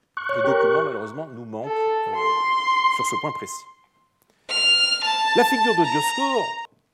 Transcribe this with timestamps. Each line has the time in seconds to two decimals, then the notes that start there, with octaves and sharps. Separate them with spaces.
0.17 C#6 F#6
0.29 C#5
0.44 G4 A#4
1.65 A4
2.16 C6
4.50 F6
5.04 A5
5.85 A#5